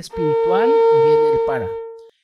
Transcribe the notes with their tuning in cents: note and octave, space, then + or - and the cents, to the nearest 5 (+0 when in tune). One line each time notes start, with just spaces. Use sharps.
A#4 -35